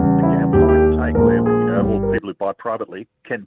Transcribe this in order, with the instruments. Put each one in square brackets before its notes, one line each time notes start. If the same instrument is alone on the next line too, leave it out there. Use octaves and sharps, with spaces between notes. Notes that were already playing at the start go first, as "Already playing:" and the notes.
Already playing: [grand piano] E2 C#3 G3
E4
D#2 D#3 G#3 G4
E4
G4
A#1 A#2 G#3 A#4
G#4
G1 G2 G3
A#4